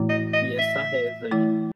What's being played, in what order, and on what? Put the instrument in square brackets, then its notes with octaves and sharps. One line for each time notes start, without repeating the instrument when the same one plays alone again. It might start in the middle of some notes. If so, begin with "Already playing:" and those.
Already playing: [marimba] A2 E3 A3 E4
[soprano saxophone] D#5
D#5
E5
[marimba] E3 A3 E4